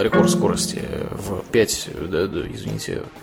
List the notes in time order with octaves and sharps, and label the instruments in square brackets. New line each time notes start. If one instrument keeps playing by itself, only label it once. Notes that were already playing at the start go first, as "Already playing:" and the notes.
[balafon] E3 F#3 A3 F4 G#4 C#5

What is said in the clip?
рекорд скорости в 5, да, да, извините,